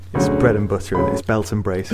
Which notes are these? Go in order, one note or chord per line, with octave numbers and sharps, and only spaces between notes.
D2 C#3 F#3
D2 C#3 F#3 B5